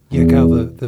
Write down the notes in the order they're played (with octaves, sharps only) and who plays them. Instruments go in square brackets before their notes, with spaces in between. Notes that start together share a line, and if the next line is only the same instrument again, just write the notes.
[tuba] E2